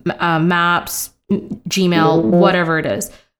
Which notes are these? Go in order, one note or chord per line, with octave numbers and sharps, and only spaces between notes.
G#2
D3
E3
A2
F3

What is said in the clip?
uh, Maps, Gmail, whatever it is.